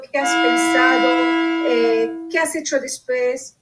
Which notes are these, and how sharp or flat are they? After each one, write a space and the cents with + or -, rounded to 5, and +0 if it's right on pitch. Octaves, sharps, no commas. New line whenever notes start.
E4 +0 F5 +30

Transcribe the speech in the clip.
¿Qué has pensado? Eh, ¿Qué has hecho después?